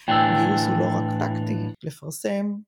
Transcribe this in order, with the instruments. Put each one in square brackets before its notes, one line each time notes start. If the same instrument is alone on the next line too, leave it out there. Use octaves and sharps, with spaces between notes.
[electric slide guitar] A2 E3 D4 [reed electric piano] G5 G#5 E6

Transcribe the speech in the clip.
גיוס הוא לא רק טקטי לפרסם